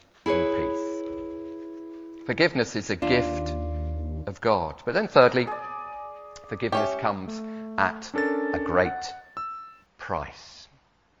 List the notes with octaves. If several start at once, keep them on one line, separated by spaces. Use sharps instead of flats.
E4 G#4 B4 C#5
D#2 D4 F4
A#5
G#4 D5
C#4 G4 C#5 E5
A3
C#4 D4 A4 A#4 A6
F#5
E6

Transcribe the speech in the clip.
in peace. Forgiveness is a gift of God. But then, thirdly, forgiveness comes at a great price.